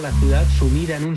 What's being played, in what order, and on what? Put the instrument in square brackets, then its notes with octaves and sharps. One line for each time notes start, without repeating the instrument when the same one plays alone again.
[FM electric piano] C#2